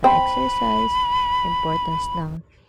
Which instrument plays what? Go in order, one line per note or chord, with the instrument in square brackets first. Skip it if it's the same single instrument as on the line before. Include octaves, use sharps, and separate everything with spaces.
[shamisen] C4 [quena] B5